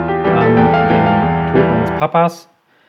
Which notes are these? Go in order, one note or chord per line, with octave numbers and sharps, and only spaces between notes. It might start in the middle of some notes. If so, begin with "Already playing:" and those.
Already playing: E2 F4
G4
E3 G3 G4
A4
E2 G5
F5
E3 G3 G5
F5
E2
E3 G3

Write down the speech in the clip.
an den Tod meines Papas.